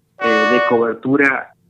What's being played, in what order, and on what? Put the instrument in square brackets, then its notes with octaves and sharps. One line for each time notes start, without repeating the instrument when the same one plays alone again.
[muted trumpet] F#4 [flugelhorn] D5